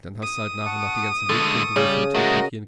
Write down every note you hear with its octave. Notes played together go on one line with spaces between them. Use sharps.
D#6
F#5 A5 C#6
D3 G#3 A4 C#6
C#3 G3
G#3 A3 F#4 A#4 D#5